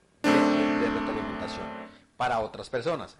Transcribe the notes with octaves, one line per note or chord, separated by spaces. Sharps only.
F#2 A3 C4 D4